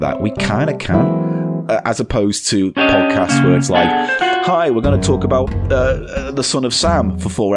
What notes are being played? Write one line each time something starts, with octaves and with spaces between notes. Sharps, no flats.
C4 C#5 E5
C3 G3 A3
E3 F#3 G#3 A#3 C4 E4
C#4 D4 G4 C5 C#5 D#5
C#3 A#3 C#4
B3 D4 G#4 A4 F#5
C5
F4 F#4 F#5
G1 F#2
F#1 D#2
C4
E2 F#3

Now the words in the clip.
that, we kind of can. Uh, as opposed to podcasts where it's like, "Hi, we're going to talk about uh, uh, the Son of Sam for four